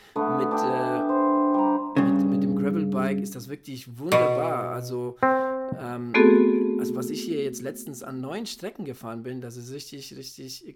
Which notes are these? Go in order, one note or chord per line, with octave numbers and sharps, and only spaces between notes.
D3 A3 B3
D4 G4 E5 G#5
C5
G3 A#5
G2 C#3
B2
C4
A3 B3 C4 F#4 G#4 A4